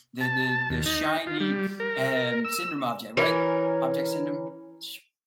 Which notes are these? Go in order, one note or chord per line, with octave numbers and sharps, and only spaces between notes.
A5
D#2
D#4
F4
G3
A#4
E6
E3 C#4 A#4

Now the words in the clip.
The the the shiny um, syndrome object, right? Object syndrome, sh-